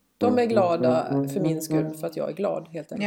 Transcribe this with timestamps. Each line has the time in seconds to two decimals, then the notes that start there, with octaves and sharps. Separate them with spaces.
0.21 G#2
0.51 A#2
0.80 B2
1.10 C#3
1.39 D#3
1.70 D#3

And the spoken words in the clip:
De är glada för min skull för att jag är glad helt enkelt.